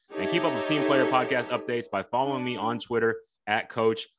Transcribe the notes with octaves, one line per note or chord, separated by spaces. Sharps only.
D#4 G4 A4 C#5 D#5 E5
D4